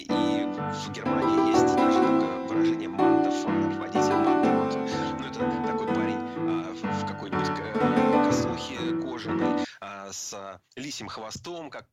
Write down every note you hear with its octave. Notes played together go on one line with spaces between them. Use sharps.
G2 E3 B3 D4
G2 D3
E2 D3 C4 E4
E4 G4
E4 G4
E2 B2 D4 F#4
C4 E4
F#4
A2 E3 C4 E4
A2 E3
A2 E3 D4 F#4
G2 E3
G2 D3 D4 F#4
E4 G4
D4 F#4
G2 D3 A3 C4
E2 D3
E2 D3 B3
A3
G2 E3 B3
A2 E3
G2 D3
F#2 D3
A3
F#2 D3 B3
A3 C4
B3 D4
E2 B2
F#2 E3
F#2 E3
B3 D4